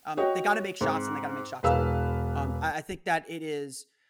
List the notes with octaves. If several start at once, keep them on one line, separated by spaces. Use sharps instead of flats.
F#4 C#5 D#5 G5
G#2 C4
E1 B4 F5 E6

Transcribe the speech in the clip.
Um, they got to make shots and they got to make shots early. Um, I, I think that it is.